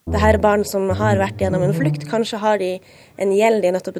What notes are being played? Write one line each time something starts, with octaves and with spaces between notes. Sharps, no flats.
E2
G2
A2
G2
G2
E3
D3
E3
D3